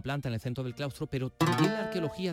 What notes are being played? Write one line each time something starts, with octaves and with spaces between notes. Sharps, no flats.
E3
F3
B2
D#3
A3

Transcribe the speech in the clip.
planta en el centro del claustro, pero también la arqueología